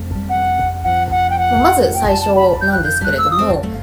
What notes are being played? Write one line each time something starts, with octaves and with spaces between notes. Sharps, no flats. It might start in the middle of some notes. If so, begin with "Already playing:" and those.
F#5
F#5
F#5
G5
F#5
G5
A5
A5
B5
G6
F#6
G6
F#6
E6
D#6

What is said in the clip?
まず最初なんですけれども、